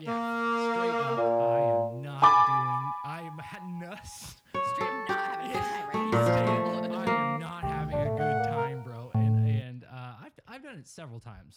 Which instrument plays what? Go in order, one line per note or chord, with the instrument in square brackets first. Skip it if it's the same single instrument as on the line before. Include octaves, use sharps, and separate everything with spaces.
[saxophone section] A#3
[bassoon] A#2
[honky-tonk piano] G#5 B5 D6 A6
[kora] C#5
A4
G4
G#4
A3
A#2
F3
A3
A#3
[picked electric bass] C2 D#3 A3 [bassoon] G4
[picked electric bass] A1 G2 A#2 [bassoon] D4
[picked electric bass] A2 [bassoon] A3
[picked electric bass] A2 [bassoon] A3 [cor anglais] F#5
[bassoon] A#3
[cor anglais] A#4
[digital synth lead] A2